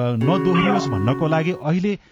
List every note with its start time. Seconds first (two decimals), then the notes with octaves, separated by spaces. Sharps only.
0.21 C#3 F#4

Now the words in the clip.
नदोहोरियोस् भन्नको लागि अहिले